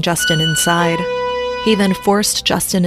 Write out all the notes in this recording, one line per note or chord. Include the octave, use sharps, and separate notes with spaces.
F#6
B4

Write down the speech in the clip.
Justin inside. He then forced Justin